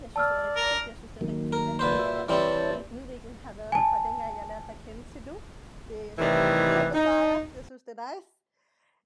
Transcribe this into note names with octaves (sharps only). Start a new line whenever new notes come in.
D5 A5 E6 F6
A#4
D#3 F#3 A#3
A#4
A#2 B4 C5
F#4 E5
E3 G3 C4 E4 C#5 A5
G#5 A5
A2 C3 D#3 E3 G3
D#4